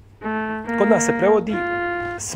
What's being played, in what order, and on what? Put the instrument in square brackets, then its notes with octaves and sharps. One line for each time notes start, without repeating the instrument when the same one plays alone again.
[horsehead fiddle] A3
A#3
F4